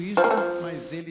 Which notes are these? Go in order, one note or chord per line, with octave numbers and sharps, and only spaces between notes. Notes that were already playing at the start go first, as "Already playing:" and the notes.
F3
A#3
A3
F3